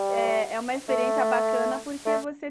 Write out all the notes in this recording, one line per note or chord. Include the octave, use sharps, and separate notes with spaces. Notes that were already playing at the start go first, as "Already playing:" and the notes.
Already playing: G3
A3
A3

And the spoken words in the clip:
é, é uma experiência bacana porque você